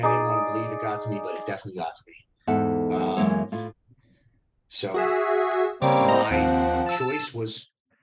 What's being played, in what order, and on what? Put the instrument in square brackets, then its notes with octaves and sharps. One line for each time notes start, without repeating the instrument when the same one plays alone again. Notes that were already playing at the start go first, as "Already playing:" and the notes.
[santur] D#4 G#4 D5
[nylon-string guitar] E2 G#2 A4 F#5
F#2 E3 G#3 A#3 C#5
A2 F4
[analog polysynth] F#4 G#4 E5
[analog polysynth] C#3 C#5 D6 [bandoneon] G3 A#3 C4
[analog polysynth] C5 D#5 A#5
[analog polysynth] D#2 C4 F#5 [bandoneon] F3
[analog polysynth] A5 E6